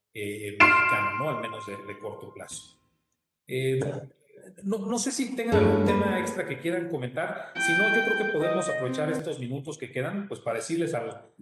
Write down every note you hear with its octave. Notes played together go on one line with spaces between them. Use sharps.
C6 F6 C7 D7 E7
G2 A3 C#4 G#4
A#3 B4
G5
D#5
C4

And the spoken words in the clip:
mexicano, ¿no? Al menos de, de corto plazo. Eh, no, no, sé si tengan algún tema extra que quieran comentar. Si no, yo creo que podemos aprovechar estos minutos que quedan, pues para decirles a,